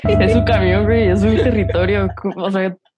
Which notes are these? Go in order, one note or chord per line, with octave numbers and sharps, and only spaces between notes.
D2 G2 E5